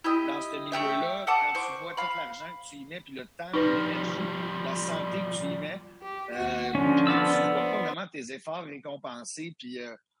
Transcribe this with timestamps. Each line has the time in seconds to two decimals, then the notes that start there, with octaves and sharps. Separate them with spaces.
0.04 E4 G4 D#5
0.72 A3 C#4 G4 E5
1.27 A4 F#5 A5 D6
1.55 C5 C#6 D6
1.97 F5 B5
3.54 F3 G3 D#4 B4 A#6
6.02 G4
6.34 D#2 F#4
6.75 D3 F3 C#4
7.07 B3 D5 E6
7.54 C5